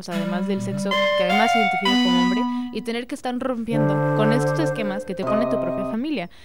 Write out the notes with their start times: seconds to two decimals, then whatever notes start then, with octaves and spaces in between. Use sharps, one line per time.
0.12 G3
0.91 D5 C6
1.30 F5 F#5
1.86 B3 B5
3.71 D3 C5
5.22 C3 D#5